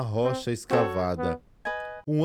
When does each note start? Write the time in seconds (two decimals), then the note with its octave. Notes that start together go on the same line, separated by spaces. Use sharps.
0.24 C4
0.70 C4 F#4 A4 C#5
1.18 B3
1.65 B4 D#5 G#5